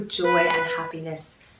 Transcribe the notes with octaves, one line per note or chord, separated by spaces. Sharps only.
B4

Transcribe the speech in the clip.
joy and happiness